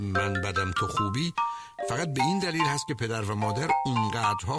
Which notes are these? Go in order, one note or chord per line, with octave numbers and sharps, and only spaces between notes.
G4 C5 F5 E6 G6
F6 A6
E6 G6
D6 F6
C6 E6
A#5 D6
G4 D5 F5
G5 A#5
A5 C6
C5 F5 A5
G5 A#5
A5 C6
A#5 D6